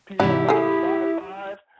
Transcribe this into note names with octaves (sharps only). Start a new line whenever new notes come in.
G#2 C3 E3 E4 G4 D5 F#5
A3 G#4 B5 D#6